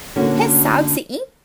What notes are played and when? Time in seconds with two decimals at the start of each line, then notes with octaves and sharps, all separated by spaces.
0.16 D3 A#3 C#4 F#4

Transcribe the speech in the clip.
Ressalte-se